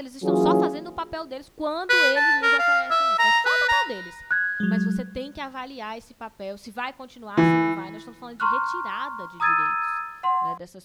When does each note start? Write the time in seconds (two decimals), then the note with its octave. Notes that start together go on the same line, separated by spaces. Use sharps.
0.23 E3 F#3 A#3 C#4 F4 G#4
1.89 B4
2.16 A5
2.42 A#4
2.59 F5
2.91 E5
3.19 A#5
3.45 B4
3.68 A#5
4.31 F#6 G#6
4.60 F#3 G#3
7.37 E3
8.40 A#5 C6 C#6 F6 F#6
9.40 A#5 D#6 E6 G#6 A6 D#7
10.23 F#5 C6